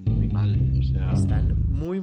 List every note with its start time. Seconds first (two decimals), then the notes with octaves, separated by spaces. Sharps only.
0.06 G#1 A2
0.30 G#2
0.53 E1 C2
1.11 F#1 G2 C#3
1.29 D1 G#1